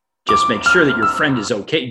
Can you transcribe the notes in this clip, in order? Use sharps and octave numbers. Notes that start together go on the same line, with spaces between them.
D6
F6
E6